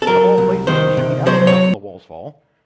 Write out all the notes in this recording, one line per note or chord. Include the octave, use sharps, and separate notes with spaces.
A4
F#3 A#4
C2
D#3 C5
C3
F#3 C5
C#5